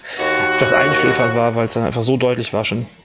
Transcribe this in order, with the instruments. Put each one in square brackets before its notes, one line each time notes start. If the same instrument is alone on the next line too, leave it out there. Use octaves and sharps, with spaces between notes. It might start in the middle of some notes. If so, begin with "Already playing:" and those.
[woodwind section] D#2 F#4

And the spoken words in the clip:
etwas einschläfernd war, weil es dann einfach so deutlich war schon